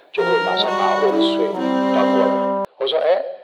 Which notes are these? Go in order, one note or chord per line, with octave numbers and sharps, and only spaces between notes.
F3 A#4
F3
F#3
G#3
G3 F#4
E4
F#3
G3 C4